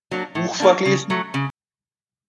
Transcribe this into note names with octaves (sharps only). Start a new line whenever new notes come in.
F#3 A#3 D4
A2
F#3 A#3 D4
C#3
F#3 A3
C#3